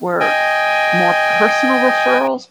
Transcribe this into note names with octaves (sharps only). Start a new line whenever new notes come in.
D#5 G5 G#5